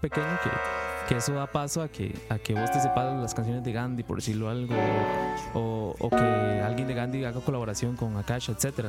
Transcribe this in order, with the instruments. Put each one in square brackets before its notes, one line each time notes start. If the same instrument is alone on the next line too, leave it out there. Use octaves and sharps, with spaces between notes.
[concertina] B3 A#4 C5 C#5 D#5 E5
[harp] C#4 F4 C#5 D5 F#5 G5
[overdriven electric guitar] B2 D4 [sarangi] F#3 [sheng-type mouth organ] A4
[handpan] A#3 F#4 D#5 F#5